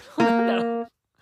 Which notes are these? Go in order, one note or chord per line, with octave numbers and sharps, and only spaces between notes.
A#3